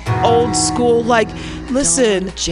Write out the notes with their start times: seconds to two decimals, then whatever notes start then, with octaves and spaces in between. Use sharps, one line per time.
0.06 E2 G#2 B2